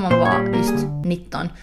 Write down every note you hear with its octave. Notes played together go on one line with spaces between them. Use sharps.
A#2 C5
C#5
G3
A#3 A#4
G#4
D3